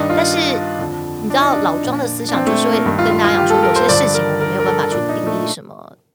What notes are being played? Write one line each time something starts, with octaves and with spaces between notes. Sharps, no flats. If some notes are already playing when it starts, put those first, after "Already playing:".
Already playing: G2 D#3 D4 D#4
F4
F2 D3 F3
D4
D#4
D4
A#2 F3
D4
C4
A3
A#3
G2 D#3
F4
F4
F4
G4
A4
A#4
C5
G2 D3 F3 D5
A#4
A#4
A#4
A4
A#2 F3 D4
D#4
A3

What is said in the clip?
但是你知道老庄的思想就是会跟大家讲说，有些事情我们没有办法去定义什么